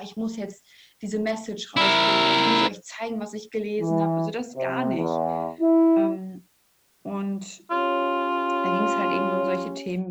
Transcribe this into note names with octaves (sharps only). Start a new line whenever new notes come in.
E4 A#4
E3
C3
E2
E4
C#4 F4 G4 C#5